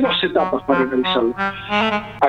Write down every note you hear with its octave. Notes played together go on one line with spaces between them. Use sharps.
F3
F#3
F3
F#3
G3
G#3
A3
G#3